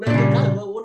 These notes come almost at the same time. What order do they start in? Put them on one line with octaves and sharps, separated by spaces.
A#2 D4 C#3 G3